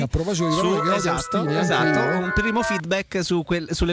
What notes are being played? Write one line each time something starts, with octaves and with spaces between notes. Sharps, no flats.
E5 C6 C#6
B4 E6
G#4 A4 D5
F#4 G#4 D5 D#5
C6 F6 F#6
E5 A#5 D6 G6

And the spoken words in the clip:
a proposito di parole che odio esatto, anche esatto, un primo feedback su quel- sulle